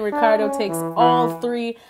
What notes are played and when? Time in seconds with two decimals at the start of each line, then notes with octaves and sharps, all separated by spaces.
0.12 D4
0.41 C#4
0.68 E3
0.98 E3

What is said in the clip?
Ricciardo takes all three.